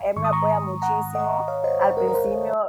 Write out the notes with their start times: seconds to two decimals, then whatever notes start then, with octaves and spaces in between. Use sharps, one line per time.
0.16 G#2 D#3 G#3 C#6
0.24 D#6
0.33 A#5 C#6
0.82 F#5 A#5
1.15 D#5 F#5
1.48 C#5 F5
1.64 C5 D#5
1.81 C5
1.97 A#4
2.08 A#4
2.14 C5